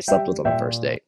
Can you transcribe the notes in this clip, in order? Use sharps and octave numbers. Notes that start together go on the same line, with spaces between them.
G3 E5 G5
A#2 E5 G5